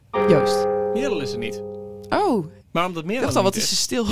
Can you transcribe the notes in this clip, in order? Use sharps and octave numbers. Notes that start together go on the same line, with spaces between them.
G2 G#4 C5 G5 A#5 D6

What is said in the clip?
Joost. Merel is er niet. Oh, Maar omdat ik Merel dacht al, wat is ze stil.